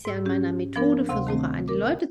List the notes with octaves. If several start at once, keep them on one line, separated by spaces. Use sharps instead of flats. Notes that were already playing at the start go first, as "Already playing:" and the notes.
G#2 E6
C#4 G4
F3 B3 D4 A#4
D2 C3 F5 C6
D#3 A3 C4
A#4 D6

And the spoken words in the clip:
es ja in meiner Methode versuche an die Leute